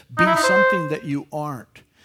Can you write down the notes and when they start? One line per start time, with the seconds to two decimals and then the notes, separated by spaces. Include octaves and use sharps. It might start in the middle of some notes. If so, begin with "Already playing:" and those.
0.18 D#4
0.27 E4
0.35 D#4
0.44 C5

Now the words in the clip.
be something that you aren't